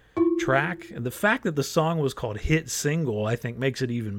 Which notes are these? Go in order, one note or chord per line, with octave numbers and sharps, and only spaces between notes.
E4 F4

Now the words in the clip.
track. And the fact that the song was called Hit Single, I think, makes it even